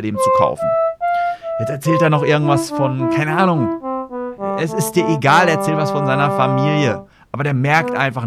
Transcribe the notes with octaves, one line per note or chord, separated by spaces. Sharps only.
C5
E5
F5
E5
C5
B4
E4
D4
E4
F4
E4
C4
B3
G3
A3
A3
G3
B3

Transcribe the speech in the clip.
dem zu kaufen. Jetzt erzählt er noch irgendwas von, keine Ahnung, es ist dir egal, erzähl was von seiner Familie. Aber der merkt einfach